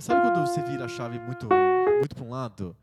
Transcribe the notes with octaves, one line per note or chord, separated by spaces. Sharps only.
F4
F#4
G#4